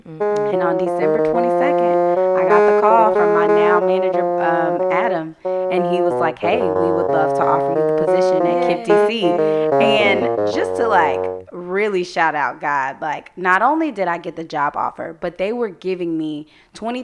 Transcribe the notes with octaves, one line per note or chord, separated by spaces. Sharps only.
G#3
F#3
F3
D#3
D#3
F3
F#3
G#3
G#3
F#3
F3
F#3
G#3
G#3
F#3
F3
F#3
F#3
F3
B2
G#2
F2
F#2
F#2
C#3
C#3
D#3
F#3
F3
G#3
F3
D#3
C#3
A#2
G#2
A#2
G#2
F#2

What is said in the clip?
Mm, mm, mm, and on December 22nd, I got the call from my now manager, um, Adam, and he was like, hey, we would love to offer you the position at KIPP DC. And just to like, really shout out God. Like, not only did I get the job offer, but they were giving me twenty